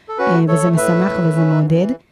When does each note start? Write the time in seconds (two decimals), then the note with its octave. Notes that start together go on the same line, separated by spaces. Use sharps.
0.09 A4
0.18 C#4 F#4 B4
0.33 A3
0.48 A3 A4 C#5
0.63 A3
0.77 A2 B4 E5
0.92 A3
1.07 A2
1.22 A3
1.36 C#4
1.50 E3
1.65 F#2
1.80 E3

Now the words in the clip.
אה, וזה משמח וזה מעודד,